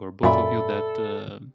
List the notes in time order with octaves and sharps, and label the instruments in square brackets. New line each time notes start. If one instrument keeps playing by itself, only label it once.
[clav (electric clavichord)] F#2 A#2 [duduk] A4 [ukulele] D5 E5 B5